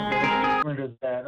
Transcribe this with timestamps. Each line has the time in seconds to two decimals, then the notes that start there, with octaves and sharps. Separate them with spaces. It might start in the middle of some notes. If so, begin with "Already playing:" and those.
Already playing: G#3
0.12 G#4
0.23 C4 A#4
0.44 G#4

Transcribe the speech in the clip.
Okay, let's get rid of that.